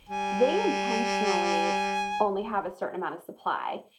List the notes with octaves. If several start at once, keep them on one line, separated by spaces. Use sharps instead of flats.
G3 G#5